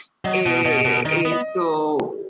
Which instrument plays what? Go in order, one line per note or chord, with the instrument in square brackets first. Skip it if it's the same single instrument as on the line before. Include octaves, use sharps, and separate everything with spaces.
[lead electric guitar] F#3 [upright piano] D#5
[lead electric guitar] B2
[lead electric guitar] B2 [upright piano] D#5
[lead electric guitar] B2
[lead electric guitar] D#3 [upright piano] D#5
[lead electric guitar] B3
[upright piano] D#5